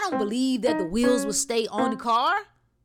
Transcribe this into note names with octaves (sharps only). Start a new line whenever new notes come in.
C4
D#4
C#4
C4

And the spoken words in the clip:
don't believe that the wheels will stay on the car.